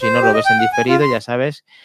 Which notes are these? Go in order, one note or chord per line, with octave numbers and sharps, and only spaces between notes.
C5
G4
D#5
G5
F#5
G#5
F4
C6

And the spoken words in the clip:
Si no lo ves en diferido, ya sabes